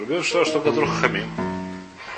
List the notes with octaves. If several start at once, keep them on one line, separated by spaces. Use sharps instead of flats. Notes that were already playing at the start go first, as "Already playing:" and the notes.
A#4
D#4
A#2
A1
F#2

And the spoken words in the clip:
Любил что, что Газрух Хамим.